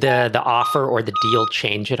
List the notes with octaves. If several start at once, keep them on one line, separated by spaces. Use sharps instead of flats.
G#5
D#6
D#6